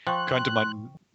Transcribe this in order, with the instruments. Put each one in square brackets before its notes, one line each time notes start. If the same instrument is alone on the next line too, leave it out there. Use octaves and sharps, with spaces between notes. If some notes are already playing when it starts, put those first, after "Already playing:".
[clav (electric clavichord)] F3 [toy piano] G5 C#6 [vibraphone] C6 [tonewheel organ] F#6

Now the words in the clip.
könnte man